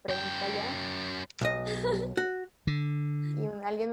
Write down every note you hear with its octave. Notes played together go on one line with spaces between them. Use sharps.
F#2 G5
B1 D#5
F#4
D3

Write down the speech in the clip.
pregunta ya. Ah. Y, y alguien